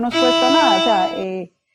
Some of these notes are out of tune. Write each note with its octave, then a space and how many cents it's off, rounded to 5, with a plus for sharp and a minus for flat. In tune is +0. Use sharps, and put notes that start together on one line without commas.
E4 +0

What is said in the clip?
nos cuesta nada. O sea, eh,